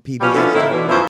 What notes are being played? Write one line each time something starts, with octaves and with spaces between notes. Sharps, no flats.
B2 F3 G3 C#4
D3 F3 A#3 B3 C#4 E4
A2 D#3 C4 E4
B2 D3 E3
F#2 F3 E4 C5